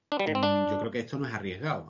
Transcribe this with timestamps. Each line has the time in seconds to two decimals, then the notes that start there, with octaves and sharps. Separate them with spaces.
0.12 D4
0.19 G3
0.27 D#3
0.35 C4
0.43 D4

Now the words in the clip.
mm, yo creo que esto no es arriesgado.